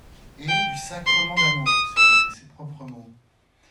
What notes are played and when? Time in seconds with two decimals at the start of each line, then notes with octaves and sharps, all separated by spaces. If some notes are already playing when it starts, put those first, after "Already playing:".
0.48 G5
1.07 C6
1.37 C6
1.67 D#6
1.97 E6